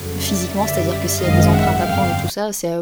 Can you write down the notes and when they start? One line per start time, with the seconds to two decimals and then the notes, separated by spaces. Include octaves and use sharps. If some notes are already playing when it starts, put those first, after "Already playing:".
Already playing: F2 C#3 F#3 A3
0.23 D5 E5
0.55 F#2 D3 G3 D5 E5
1.17 G#1 F#2 D#3 G#3 D#5 F5
1.50 E5 F#5
1.80 G1 F2 D3 F5 G5